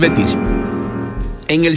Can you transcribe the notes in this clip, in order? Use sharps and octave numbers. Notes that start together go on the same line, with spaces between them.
D#1 F#2 A#2 G#3 G4 D7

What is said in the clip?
Betis. En el